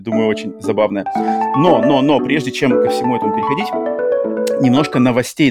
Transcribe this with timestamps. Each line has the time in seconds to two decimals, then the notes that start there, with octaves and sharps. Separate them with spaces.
0.12 A3 D4 A4 E5
0.64 D4 G4
1.06 G5
1.15 A3 E4 A4 F#5
1.28 G5
1.41 A5
1.54 C#6
1.67 B3 E4 G4 D5
1.75 E5
1.83 D5
2.19 B3 D4 F#4
2.69 A3 D4 F#4 A4 B4
2.87 G5
3.04 A5
3.22 A3 D4 A4 A5
3.34 A5
3.43 C#6
3.47 B5
3.61 F#5
3.73 B3 E4 A4 E5
3.86 D5
3.99 B4
4.12 C#5
4.24 A3 E4 A4
4.37 B4
4.50 C#5
4.64 F#5
4.76 D4 F#4 A4 E6
4.94 D6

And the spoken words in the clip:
думаю, очень забавная. Но, но, но, прежде чем ко всему этому переходить, немножко новостей,